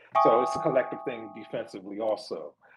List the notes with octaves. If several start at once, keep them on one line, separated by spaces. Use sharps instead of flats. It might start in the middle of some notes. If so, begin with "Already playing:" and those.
E5 G5 G#5 C#6 D#6